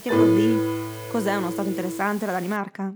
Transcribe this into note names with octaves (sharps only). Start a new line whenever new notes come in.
A2 B4 A6